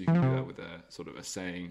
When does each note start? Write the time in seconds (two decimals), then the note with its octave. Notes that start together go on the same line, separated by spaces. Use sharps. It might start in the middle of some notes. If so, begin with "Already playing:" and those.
0.08 E3
0.15 F3
0.22 C3